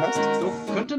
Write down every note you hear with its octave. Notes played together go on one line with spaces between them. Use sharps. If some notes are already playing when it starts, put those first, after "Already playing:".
Already playing: F#4 A#4
D#3 G#3 C#4
D#2
D#3 G#3 C#4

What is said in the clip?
hast, doch, könnte